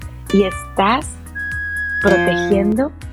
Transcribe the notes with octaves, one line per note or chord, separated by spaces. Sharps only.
D5
G#6
F3 C5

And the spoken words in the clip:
Y estás protegiendo